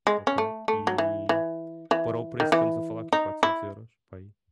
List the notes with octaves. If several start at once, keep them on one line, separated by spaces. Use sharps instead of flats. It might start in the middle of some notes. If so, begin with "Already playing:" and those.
G#3
C#4
A3
A3
F#3
E3
E3
E3
D#3
E3
D#4
E4